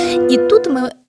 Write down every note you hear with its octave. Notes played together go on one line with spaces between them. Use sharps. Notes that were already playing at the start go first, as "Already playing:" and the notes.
Already playing: B3 F4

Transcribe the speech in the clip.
І тут ми